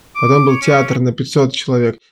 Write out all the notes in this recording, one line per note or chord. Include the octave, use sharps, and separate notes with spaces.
D6
C#5
C#4